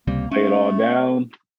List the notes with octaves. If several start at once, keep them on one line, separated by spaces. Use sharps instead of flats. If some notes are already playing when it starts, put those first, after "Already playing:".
C#2 C3 G3 A#3
A3 C#4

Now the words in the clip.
lay it all down,